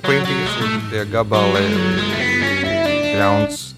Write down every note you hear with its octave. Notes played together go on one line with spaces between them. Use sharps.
F#3
F#3
G#3
A3
F#3
G#3
F#3
G#3
A3
B3
C#4
E4
D4